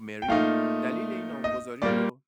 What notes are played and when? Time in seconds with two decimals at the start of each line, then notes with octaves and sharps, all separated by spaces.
0.22 G5
0.28 A#2 A3 D#4 F5
1.44 D#5
1.82 A#2 G3 A#3 D5